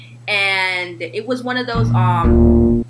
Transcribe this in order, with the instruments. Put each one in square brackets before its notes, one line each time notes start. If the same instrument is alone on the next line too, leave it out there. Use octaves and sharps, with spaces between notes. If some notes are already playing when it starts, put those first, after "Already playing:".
[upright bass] A#2 E3
[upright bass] D1 D3 [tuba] A#2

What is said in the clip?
and it was one of those um